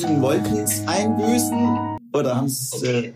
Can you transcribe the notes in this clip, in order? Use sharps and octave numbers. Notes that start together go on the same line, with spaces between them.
G#2 F#5
G#2
G#2
G#2 G#5
G#2 F#5
G#2 A#5
B5
A#5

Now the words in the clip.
Einigen wollten es einbüßen oder haben es, okay.